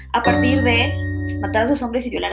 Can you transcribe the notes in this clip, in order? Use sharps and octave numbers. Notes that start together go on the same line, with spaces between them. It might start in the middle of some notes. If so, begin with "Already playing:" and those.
F#2 D4 F#4 C#5 A#6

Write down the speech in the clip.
a partir de matar a sus hombres y violar